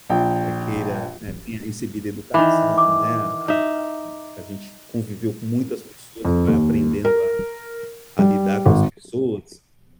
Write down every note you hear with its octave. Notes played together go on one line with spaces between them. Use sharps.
A#1 G5
D#3 E3 B5 D6
D6
D#4 E5
F2
D#2
A#4
G3
G#1